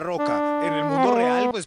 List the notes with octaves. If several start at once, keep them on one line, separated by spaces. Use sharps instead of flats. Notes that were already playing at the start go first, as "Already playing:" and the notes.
D4
C#4
C4
B3
A#3
B3